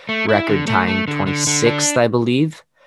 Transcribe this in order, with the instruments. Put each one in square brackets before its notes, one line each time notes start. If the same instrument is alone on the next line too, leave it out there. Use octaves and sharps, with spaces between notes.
[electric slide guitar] A3
E4
D3
A3
A3
D3
D3
D3
D4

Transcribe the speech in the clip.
record tying 26th, I believe.